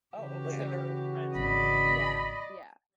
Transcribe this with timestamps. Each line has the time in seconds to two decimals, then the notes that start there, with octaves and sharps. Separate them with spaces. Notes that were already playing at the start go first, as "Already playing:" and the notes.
0.16 C#3 E3 F#4 G4
1.35 G#1 D5 D#5 B5